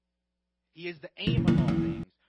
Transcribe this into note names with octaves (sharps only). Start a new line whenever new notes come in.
C3
C#3
D#3
C#3
E2